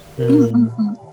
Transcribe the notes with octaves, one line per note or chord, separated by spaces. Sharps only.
A#4